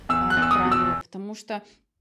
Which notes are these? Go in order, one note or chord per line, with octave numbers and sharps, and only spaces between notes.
E2 E6
F#6
E2
E6
D#6
B2
E6